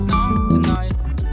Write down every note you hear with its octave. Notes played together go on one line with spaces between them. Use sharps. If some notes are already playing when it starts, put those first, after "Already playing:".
Already playing: G3
E2 D6
A3
E2